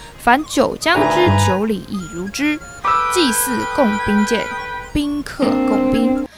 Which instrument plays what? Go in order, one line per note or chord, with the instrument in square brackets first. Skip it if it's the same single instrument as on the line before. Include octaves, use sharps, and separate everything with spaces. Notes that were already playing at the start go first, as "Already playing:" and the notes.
[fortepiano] D2 D#3 [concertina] B4 G#5 A#5
[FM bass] G2
[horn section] A4 B4 G5 [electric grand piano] D6 E6
[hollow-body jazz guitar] A#3 D4 [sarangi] C4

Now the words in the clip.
凡九江之九里亦如之。祭祀共兵剑，宾客共兵。”